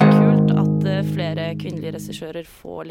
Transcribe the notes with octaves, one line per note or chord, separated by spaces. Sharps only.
G#2 D#3 G#3 F#5